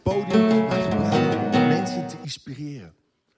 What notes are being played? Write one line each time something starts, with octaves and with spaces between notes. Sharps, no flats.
C#3
F#3 A3
C#3
F#3 A3
G#2
D#3 F#3 B3 F#4
G#2
D#3 F#3 B3 F#4